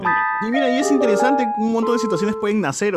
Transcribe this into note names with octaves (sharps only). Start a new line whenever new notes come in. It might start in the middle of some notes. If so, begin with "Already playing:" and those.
A5 B5 D#6 G6 A6 B6
D#5 F5 A#6
C#4 G4 G#4
A#4 D5
G#5
A4 C6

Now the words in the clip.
tener- Y mira, y es interesante, un montón de situaciones pueden nacer.